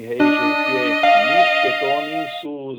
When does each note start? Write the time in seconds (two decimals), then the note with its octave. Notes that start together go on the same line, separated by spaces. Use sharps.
0.20 D4 D#5
1.03 F5